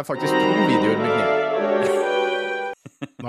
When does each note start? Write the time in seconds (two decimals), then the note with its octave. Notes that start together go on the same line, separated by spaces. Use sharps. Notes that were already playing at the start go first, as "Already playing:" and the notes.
0.16 D#3 G3 C4 F#4 A#5 B5
0.98 A4 D5 E5 F5
1.54 G#3 D4 F#4 G4 A#4 C#5
2.01 B4 G5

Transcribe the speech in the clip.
er faktisk to videoer med kniver. Nå